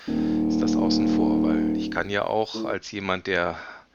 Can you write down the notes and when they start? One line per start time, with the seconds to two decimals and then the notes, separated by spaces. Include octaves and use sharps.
0.08 D#1
2.55 A2